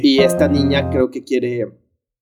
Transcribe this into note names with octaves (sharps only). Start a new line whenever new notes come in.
F3 C5 D#5
F2
C3
F2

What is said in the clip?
Y esta niña creo que quiere